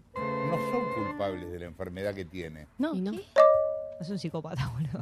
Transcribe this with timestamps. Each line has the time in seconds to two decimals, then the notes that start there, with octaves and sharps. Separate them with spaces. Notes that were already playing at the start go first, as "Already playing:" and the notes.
0.16 C#3 A3 B4 C5
0.96 D4
3.36 C#5 D#5 D6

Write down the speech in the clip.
no son culpables de la enfermedad que tiene. No, Y no. ¿qué? Es un psicópata, boludo.